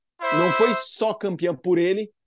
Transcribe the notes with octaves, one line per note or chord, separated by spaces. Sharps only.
E4 C5 E5